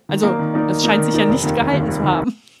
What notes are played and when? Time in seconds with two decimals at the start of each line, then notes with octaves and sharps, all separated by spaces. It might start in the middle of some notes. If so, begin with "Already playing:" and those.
0.09 D#3
0.23 A#3 D#4 A#4 D5
0.39 D#3
0.54 A#3 D#4 A#4 D5
0.69 D#3
0.83 A#3 D#4 A#4 D5
0.98 D#3
1.14 A#3 D#4 A#4 D5
1.28 F1
1.43 D#2 D#3
1.59 F1
1.73 D#2 D#3
1.88 F1
2.04 D#3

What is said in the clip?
Also, es scheint sich ja nicht gehalten zu haben.